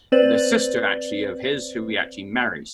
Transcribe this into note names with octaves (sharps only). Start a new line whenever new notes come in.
C4 B4 C5 D5 A6 F#7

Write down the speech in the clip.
the sister actually of his, who he actually marries.